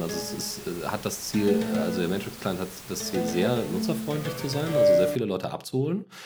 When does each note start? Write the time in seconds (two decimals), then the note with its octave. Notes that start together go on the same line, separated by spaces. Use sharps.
0.09 G#3
1.34 A3
1.47 B3
1.61 A3
1.74 B3
3.00 A3
3.14 B3
3.28 A3
3.42 B3
3.56 A3
4.11 F3
4.25 E3
4.39 C3
4.53 C3
4.66 D3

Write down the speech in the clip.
Also es ist, äh, hat das Ziel, also der Matrix Client hat das Ziel, sehr nutzerfreundlich zu sein, also sehr viele Leute abzuholen